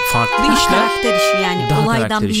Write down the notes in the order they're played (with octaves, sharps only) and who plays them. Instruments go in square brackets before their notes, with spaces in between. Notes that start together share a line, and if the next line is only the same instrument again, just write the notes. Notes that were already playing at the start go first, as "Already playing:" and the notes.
Already playing: [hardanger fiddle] B4
[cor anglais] F4 [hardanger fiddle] G#4
[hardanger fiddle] G4
[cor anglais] D#5
[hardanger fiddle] G#4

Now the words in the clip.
farklı Daha işler. karakter işi yani daha olaydan işi.